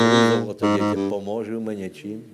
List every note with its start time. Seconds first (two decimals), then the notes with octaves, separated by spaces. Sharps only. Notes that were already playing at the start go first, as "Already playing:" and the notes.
Already playing: A#2
0.61 G#2
0.78 G#2
0.94 G2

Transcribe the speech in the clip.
hrůzou o to dítě, pomůžeme něčím?